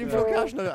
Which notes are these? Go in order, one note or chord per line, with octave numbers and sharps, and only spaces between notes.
A3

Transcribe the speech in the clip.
dem Flo Kerschner